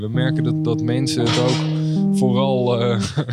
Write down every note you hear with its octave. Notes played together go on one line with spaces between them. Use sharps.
D#3
G3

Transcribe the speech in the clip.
We merken dat, dat mensen het ook vooral uh,